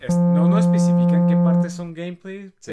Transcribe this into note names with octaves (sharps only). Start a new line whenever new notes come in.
F3